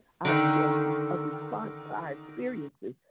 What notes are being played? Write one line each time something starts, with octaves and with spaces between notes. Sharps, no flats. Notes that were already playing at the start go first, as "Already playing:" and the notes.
D3 D#3